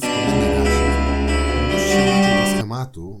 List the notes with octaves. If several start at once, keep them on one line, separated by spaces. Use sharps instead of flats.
B2 D4
C#2
C#2
B2 E4
C#2
C#2
D2 E4
D2
G3
G3 F#4
G4
G3 F#4
G4
D2